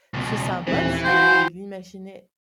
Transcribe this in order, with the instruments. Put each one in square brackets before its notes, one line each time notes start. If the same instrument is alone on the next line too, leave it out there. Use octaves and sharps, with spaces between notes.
[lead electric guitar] C#2 B2
[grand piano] D#1 C4 [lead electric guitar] E3
[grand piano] F#4 F5 G5 [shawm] C5